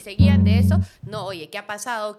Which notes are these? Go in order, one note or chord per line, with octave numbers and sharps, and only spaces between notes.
F#2 F#3 G#3